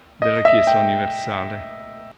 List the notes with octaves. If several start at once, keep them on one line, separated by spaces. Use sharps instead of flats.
D#5
E5
G5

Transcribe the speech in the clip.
della Chiesa universale.